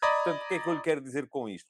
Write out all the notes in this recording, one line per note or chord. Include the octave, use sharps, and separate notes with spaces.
D5 D#5 A#5 B5 D#6 G#6